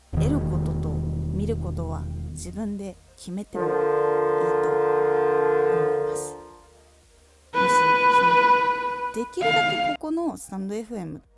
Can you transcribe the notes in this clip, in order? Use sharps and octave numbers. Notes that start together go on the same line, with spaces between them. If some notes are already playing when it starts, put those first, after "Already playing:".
E1 D#3
D3 F3 A#4
B4
F5